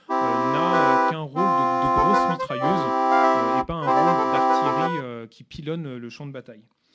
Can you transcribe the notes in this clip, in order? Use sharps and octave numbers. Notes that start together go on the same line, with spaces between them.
C4 E4 G4
B4
C4 F4
A4
B4
B4
C5
D5
C4 E4 G4
F5
E5
B4
C4 E4 G4 C5
D5
C5
A4
B4
B4
A4
B4